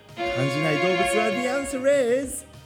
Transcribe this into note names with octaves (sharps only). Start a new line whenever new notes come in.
F4 C#5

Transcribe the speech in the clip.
感じない動物は The answer is